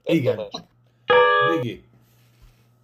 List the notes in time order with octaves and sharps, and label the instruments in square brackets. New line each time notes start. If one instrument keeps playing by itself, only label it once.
[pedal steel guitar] G#4 D5 [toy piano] B4 A#5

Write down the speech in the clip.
Nem Igen. Brigi.